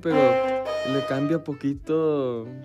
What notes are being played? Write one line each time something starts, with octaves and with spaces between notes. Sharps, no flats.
C4
D#5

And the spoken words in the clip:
pero le cambia poquito